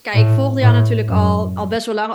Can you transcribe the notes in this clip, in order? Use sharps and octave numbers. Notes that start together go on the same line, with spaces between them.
A2
A2
F#2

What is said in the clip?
Kijk, ik volgde jou natuurlijk al, al best wel lang.